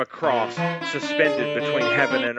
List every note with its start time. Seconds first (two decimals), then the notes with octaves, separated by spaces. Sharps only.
0.23 A#2
0.57 E3
0.81 E4
1.02 D4
1.24 G#4
1.37 D3
1.60 D3
1.80 F4
1.98 A#4
2.10 C4